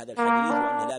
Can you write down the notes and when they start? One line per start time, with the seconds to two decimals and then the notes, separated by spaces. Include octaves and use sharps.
0.18 A#3
0.50 D4